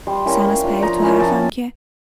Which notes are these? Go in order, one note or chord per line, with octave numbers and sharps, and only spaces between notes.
G3 C6
A#3 C#4 E4
A#3
D4 F4
F3 A#5
A#3 C#4 E4
F3 A5